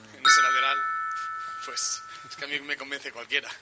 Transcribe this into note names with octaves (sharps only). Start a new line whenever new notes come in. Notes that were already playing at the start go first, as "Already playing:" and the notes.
E6 F#6 A6 C#7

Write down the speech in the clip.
en ese lateral, pues es que a mí me convence cualquiera.